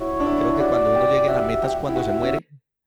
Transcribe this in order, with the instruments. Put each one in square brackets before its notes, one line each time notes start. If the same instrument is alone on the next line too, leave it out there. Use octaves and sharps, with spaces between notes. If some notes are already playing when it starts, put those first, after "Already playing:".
Already playing: [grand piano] E4 F#4 [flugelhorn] C#5
[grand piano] D4
E4
[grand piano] F#4 [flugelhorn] D5
[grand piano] G4
[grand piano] F#4 [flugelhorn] E5
[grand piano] G4
E4
[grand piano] F#4 [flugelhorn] E5
[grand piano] C#4